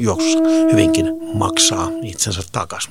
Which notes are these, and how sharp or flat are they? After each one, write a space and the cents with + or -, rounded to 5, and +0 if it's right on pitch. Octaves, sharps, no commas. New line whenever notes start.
E4 -35
E4 -10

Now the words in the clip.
juoksussa hyvinkin maksaa itsensä takaisin.